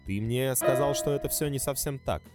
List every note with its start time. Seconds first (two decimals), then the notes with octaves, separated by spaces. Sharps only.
0.61 E4 F4 D#5